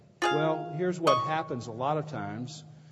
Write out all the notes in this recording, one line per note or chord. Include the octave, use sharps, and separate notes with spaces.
F4 G#4 F5
D#5 C#6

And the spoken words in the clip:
Well, here's what happens a lot of times.